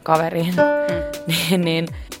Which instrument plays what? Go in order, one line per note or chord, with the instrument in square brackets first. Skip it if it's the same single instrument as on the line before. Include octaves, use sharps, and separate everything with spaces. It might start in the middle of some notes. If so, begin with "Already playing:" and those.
[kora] D4 D5